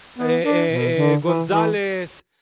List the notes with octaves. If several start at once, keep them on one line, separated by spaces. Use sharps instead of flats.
B3
D4
B2
D3
E3
E3